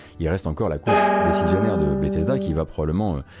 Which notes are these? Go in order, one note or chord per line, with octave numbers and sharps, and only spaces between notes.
G3 G#4 G#5